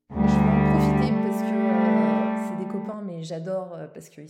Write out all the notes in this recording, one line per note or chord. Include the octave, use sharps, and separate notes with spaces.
D2 G3
G3 A3